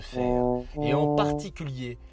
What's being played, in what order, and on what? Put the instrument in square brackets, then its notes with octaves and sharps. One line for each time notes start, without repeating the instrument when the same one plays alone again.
[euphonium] B2
D3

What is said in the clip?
faire, et en particulier